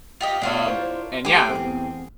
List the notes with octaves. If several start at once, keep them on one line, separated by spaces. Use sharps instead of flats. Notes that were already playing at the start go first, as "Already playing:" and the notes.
F4 G4 D#5
B2 D4 F4 C#5 F#5
E4 A#4 C5
A3 G4 G#4 B4 D6
E2 C4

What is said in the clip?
Um, and yeah,